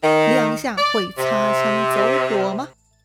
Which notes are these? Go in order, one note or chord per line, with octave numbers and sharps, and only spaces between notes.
D#3
D5
C3